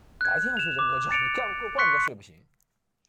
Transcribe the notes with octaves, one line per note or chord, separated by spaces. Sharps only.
F#6 G#6
E7 F7
D6
A6 C#7 D7 F7
C6 C#6 F#6 B6 C#7